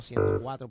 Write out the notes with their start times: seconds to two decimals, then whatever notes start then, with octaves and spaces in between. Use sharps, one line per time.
0.17 G1